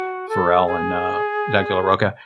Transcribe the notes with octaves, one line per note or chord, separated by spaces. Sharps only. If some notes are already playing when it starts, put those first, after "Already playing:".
Already playing: F#4
A4
G#4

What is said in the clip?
Pharrell, and uh, Zach De La Rocha.